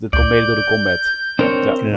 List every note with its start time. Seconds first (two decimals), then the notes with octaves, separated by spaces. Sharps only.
0.13 C#2 D5 G6
1.39 C4 D4 A#4 C5 C#5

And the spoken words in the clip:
Dit komt mede door de combat. Ja, ja.